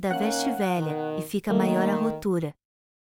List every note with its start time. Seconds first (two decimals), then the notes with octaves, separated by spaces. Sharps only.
0.11 D#3 A#3 C#4 F#5 F#6
0.77 B2 D#3
1.50 D#3 A3 A#3